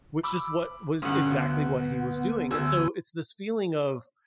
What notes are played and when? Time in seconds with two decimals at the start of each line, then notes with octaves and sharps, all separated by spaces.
0.23 B5 D6 E6
1.02 G2 D3 C#4 F#5 D#6
1.30 D2 B3
2.51 D2 G#4 E6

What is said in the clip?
Which is what was exactly what he was doing. And so it's this feeling of